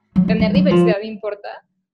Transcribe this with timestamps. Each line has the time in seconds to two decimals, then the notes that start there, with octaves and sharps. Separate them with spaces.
0.16 F#3
0.28 F#3
0.40 F#3
0.55 F#3
0.71 F3